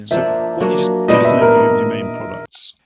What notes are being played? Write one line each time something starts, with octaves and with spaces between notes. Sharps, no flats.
F3 A#3 D4 E5
F#3 A#3 D4 F#4
A#2 G3 B3 D4 D#5
E5
A#4